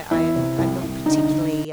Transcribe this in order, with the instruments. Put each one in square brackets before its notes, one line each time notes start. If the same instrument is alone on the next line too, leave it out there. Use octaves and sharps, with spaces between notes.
[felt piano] E2 E4
C3
C2
C2
D3 D#4
D3